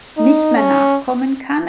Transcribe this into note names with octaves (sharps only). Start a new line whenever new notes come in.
D#4
C#4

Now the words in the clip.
nicht mehr nachkommen kann.